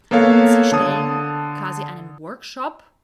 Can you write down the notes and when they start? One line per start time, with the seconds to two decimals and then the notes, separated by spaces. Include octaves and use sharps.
0.11 A#3 B3 A4 C#5 F5
0.72 D3 A5 D#6